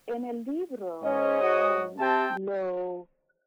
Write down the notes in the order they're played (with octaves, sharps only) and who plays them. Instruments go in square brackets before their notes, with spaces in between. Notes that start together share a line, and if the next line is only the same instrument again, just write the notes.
[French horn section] G#2 C#5 D#5 [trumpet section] C#4
[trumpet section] F#4 D#6
[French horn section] C3 G4 [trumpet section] C4 G5 A5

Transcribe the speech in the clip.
en el libro, um, lo,